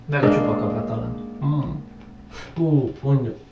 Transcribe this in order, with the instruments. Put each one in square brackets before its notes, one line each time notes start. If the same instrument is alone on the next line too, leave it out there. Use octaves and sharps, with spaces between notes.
[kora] G#3 A#3 [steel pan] D4 A#4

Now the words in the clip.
Meg a csupakabra talán. Mm. Ú, mondja.